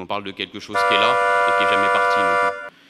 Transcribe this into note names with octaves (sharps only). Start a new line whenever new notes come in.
B4 D5 F5